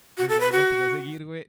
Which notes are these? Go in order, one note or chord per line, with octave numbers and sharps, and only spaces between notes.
F#4
A4
B4
F#4